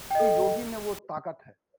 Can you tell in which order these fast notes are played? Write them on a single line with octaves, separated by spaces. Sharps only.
G5 D#5 A4